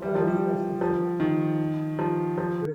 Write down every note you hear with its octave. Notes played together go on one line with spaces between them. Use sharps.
G3
F3
G3
F3
D#3
F3
F3